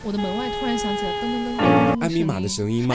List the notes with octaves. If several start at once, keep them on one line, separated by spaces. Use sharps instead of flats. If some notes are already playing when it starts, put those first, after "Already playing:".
G#4
G2 A#2 F3 C#4 D4 A4 F5